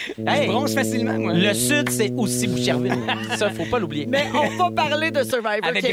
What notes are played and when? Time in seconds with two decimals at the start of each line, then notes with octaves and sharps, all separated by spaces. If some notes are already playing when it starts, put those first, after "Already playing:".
0.19 A2
1.60 B2
3.01 A2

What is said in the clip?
Je Hey, bronze facilement, moi. le sud, c'est aussi Boucherville. Ça, faut pas l'oublier. Mais on va parler de Survivor Avec Québec.